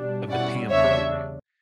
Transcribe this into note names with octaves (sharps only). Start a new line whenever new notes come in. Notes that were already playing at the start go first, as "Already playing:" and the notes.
Already playing: B2 G3 D4
B2 G3 C#4 E4 D5 F#5
E2 C#3 G3 D4 C#5 E5